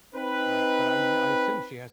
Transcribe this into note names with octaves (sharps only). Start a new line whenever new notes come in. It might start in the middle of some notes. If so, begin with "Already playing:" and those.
C4 D#4 B4